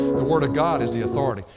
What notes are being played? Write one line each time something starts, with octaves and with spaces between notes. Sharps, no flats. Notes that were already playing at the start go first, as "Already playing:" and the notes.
Already playing: C#2 C#3 B3 C#4
C#2
C#3
A#1 F4
F#4
A#2